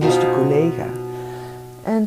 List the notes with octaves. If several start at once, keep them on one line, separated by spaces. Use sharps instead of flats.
B2 D#4 F4 C5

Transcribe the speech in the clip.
dus de collega. En